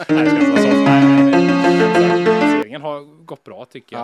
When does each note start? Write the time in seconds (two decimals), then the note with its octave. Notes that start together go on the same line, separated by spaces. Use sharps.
0.09 D#3
0.26 D4
0.41 C#4
0.56 G#3
0.71 C#4
0.86 C#3
1.02 C#4
1.18 C#4
1.33 F3
1.48 C#4
1.64 F3
1.80 A3
1.95 F3
2.10 F3
2.26 A3
2.41 D4